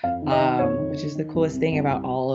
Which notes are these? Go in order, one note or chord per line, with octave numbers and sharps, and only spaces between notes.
F2 F5
D#3
D#5
D#3
F2 C#5
D#3
D#3
D#3
C2
C3
C2
C2